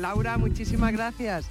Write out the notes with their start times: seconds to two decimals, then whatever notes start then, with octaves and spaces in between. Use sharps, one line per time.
0.16 B2
0.36 D#2 B2
0.51 D#4
0.67 F3 F#3
0.79 A3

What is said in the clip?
Laura, muchísimas gracias.